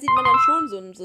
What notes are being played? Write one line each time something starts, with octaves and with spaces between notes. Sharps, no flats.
C6
D#6
C6
E6